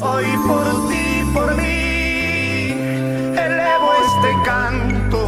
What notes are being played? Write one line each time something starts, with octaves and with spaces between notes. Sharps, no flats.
A3 D4 D#4 C6
B5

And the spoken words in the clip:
Hoy por ti, por mí, elevo este canto.